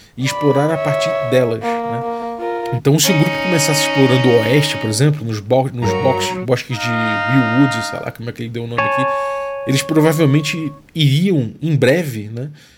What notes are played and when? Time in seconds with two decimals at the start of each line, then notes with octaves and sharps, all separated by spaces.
0.23 D5 B5
0.73 C#5 E5
1.62 A#3
2.02 A#3
2.39 F4 A#4
3.03 C#4 D#4
5.82 G2 F#3 A4 A#4 A#5
6.72 D#4 F5
8.78 C#5 G#5 A5